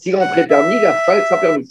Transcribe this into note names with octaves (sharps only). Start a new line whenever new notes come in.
F#5
E5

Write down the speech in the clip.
Si l'entrée est permise, la fin sera permise.